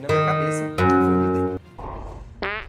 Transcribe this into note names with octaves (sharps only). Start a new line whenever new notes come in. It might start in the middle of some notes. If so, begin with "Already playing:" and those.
D#3
F#2